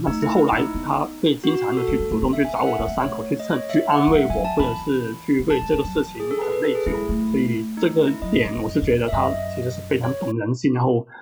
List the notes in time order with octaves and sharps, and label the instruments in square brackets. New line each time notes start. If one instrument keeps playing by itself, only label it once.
[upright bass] A3 [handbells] D#4
[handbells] E4
E4
[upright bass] A3 [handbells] D#4
[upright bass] B3
[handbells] F#4
F#4
A4
[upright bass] A3 [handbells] A4
[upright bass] G#3
A3
B3
[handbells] E5
G#5
F#5
E5
[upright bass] B3
A3
G#3
[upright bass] A3 [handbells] C#5
[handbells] D#5
C#5
E5
F#5
[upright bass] F#3
[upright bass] G#3 [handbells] E5
[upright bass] E3 [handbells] G#5
[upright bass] F#3
[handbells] A5
[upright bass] E3 [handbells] B5
[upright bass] G#3
[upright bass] F#3 [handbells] A5
[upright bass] G#3
A3
F#3
E3
[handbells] G#4
A4
B4
B4
A4
G#4
[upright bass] G#3 [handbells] E4
[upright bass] A3
[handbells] D#4
E4
[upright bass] F#3 [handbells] D#5
[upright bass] G#2
F#2
E2
F#2
F#2
E2
[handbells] E5
[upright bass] F#2 [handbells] D#5
[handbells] C#5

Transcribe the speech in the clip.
但是后来他会经常的去主动去找我的伤口去蹭，去安慰我，或者是去为这个事情很内疚。所以这个点我是觉得他其实是非常懂人性，然后